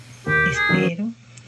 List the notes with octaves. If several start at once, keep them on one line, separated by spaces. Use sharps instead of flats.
D#2 G4
G#4
D#3 F#3 A#3 C#4